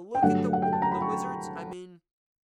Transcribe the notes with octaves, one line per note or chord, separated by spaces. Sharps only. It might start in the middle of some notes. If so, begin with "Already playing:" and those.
G5
G2 D3 F#3 A3 F#5
F#5
G5
A5
A#5
B5
C#6